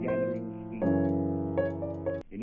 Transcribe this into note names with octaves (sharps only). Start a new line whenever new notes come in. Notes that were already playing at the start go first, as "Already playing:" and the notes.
Already playing: A2 F3
C5
F#2 C#3 E3 C#5
C#5
D5
C#5